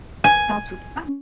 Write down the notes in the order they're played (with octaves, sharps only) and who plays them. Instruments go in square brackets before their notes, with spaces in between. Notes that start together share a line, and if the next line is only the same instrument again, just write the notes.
[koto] G#5